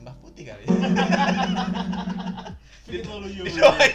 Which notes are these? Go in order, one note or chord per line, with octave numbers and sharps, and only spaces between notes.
F3 F#3 G#3 A#3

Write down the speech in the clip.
Mbah Putih kali ya. didoain